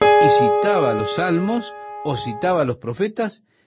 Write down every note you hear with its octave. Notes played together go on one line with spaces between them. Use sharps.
G#4 D5 G#5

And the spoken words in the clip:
y citaba los salmos o citaba los profetas,